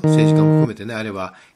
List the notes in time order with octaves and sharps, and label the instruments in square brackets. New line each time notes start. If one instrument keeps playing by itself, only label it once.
[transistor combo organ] D#3